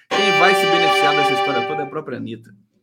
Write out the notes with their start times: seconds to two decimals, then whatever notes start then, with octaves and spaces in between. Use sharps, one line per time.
0.11 G4 D5 G5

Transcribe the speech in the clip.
Quem vai se beneficiar dessa história toda é a própria Anitta.